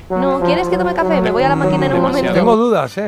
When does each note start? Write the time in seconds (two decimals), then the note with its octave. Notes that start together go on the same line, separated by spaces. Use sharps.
0.11 F#3
0.41 F3
0.71 F#3
1.02 F#3
1.63 F#3
1.93 F3
2.24 F#3